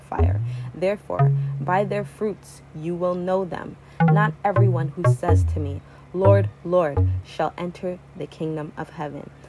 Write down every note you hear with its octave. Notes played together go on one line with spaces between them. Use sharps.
E2
F#2
G#2
A#2
B2
C#3
E3
D#3
A#2
B2
C#3
B2
F#2
E2
F#2
G#2
F#2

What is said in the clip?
fire. Therefore, by their fruits you will know them. Not everyone who says to me, Lord, Lord, shall enter the kingdom of heaven